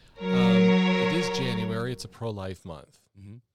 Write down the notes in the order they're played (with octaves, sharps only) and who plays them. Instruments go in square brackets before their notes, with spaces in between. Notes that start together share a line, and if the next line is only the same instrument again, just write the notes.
[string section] F#3 A#4 C#5